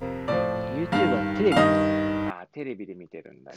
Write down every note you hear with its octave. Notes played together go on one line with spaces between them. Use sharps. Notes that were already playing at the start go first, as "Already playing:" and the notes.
Already playing: F2 C3 F3 A#4
A2 F3 D5
G2 D#3 F5
F5
G2 D#3 D#5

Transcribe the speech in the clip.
YouTube はテレビで見る。あ、テレビで見てるんだね。